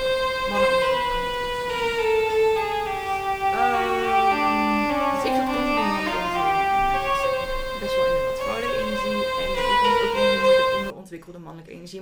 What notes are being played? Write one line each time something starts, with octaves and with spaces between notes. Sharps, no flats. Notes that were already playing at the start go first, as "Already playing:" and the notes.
Already playing: C5
C5
B4
A#4
A4
A4
G#4
G4
F#4
G4
D4
C#4
C4
D4
D#4
F4
G4
C#5
C5
C5
C#5
C5
B4
A#4
C5
C5